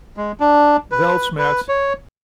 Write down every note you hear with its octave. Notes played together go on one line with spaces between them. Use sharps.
G#3
D4
B4
B4
C#5